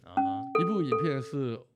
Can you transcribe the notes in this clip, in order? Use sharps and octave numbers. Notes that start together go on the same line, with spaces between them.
C#4
A4
A4